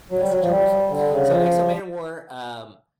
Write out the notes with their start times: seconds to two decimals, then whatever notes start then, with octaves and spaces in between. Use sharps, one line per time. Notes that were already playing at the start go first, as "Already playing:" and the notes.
0.11 F#3
0.20 G3
0.30 F#3
0.41 F3
0.50 G3
0.90 D3
1.12 C#3
1.30 F3